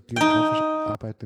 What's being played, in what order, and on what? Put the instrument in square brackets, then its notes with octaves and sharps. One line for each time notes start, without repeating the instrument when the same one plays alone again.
[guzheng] D#4 G5